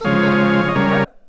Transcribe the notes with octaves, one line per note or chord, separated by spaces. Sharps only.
C#3 F3 G#3 C#5 F5
D#5
C#3 G3 A#4 C#5